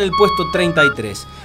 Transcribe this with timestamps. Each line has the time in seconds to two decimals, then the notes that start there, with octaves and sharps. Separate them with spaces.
0.13 C#6
0.54 D5
0.77 F6